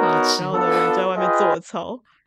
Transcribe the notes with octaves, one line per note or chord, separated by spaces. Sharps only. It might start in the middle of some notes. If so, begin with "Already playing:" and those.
Already playing: B3 D#4 F#4 A#4 C#5
B3 D4 F4 A4
F4 G#4 B4 D#5 G5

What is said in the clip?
好吃。然后呢，我们就在外面做操。